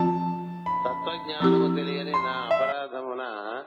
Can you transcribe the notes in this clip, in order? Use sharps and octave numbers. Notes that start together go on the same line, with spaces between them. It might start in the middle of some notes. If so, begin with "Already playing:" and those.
Already playing: F3 C4 F4 A5
B5
F3 C4 E4 G4
C6
E5